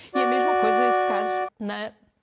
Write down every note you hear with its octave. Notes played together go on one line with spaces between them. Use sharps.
F#4 D5